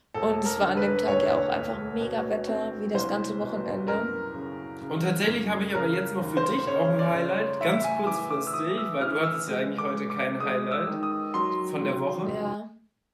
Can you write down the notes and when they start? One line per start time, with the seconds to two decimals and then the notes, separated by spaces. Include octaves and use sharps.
0.14 E1 A4
0.45 A#4
0.61 D3
0.77 B4
1.08 D2 C#5
1.54 D2
2.01 B2
2.48 C4
2.94 C2 C5
3.41 B2
3.87 F#2 A#4
4.34 C#3
4.82 C#3
5.27 F#2
5.75 C#3 A#4
6.21 D#2
6.37 C5
6.67 C#3 C#5
6.99 D5
7.14 C#3
7.30 C#5
7.60 A2 E5
7.84 G#5
8.07 E3 D6
8.30 D6
8.47 E6
8.53 E3 D#6
8.78 E6
9.00 E3 F6
9.16 F6
9.23 E6
9.48 G#3
9.78 D6
9.94 G#3
10.10 D6
10.40 G#3 D#6
10.71 E6
10.87 D#3
11.03 D#6
11.34 F#3 C6
11.80 C#3
12.27 F1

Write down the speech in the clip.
Und es war an dem Tag ja auch einfach mega Wetter, wie das ganze Wochenende. Und tatsächlich habe ich aber jetzt noch für dich auch ein Highlight, ganz kurzfristig, weil du hattest ja eigentlich heute kein Highlight von der Woche. Ja.